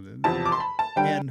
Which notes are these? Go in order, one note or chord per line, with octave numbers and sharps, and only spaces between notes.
E2 C3 F3 A5
D6
C6
B5
A5
D3 G3 G5